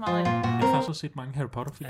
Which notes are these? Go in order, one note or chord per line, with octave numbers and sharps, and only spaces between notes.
F3 F4
A#2 F4
A#2 F#4
C4 A#4